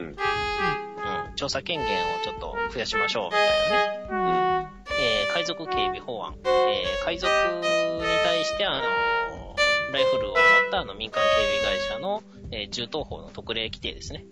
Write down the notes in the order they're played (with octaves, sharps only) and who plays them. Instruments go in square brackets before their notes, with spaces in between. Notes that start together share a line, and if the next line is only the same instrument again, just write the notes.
[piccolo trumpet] G4 [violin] G#4
[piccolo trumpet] G4
G#4
[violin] A4
[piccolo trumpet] A#4
A4
[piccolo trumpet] G#4 [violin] D#5
[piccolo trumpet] G#4
F#4
[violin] D5
[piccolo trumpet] F#4
[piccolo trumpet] F#4 [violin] C5
[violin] C#5
[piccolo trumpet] G4 [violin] D#5
[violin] D#5
[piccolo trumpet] A4 [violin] D#5
[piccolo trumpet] A#4
[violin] D5
C5
[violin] B4 [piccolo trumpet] E5
[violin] C#5 [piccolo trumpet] D#5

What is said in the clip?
うん。うん。調査権限をちょっと増やしましょうみたいなね。うん。うんえー海賊警備法案。えー海賊に対して、あのーライフルを持ったあの民間警備会社の、えー銃刀法の特例規定ですね。